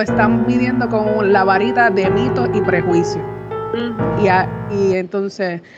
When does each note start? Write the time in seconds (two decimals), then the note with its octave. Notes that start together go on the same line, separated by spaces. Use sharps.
0.08 B1 A#2 F#3 A#3 B4
1.06 B4
1.31 A#4
1.55 G4
1.79 F#4
2.03 B1 A2 E3 G4
2.28 F#4
2.53 G4
2.64 G4
2.77 G4
2.90 G#4
3.51 A4
3.99 B1 A2 E3 A#4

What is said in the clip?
están midiendo con la varita de mitos y prejuicios. Y, a- y entonces,